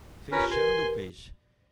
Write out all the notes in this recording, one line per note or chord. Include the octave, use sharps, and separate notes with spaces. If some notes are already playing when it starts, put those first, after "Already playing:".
C#4 F4 G4 A#4 B4
G4 A#4 B4 G#5 C6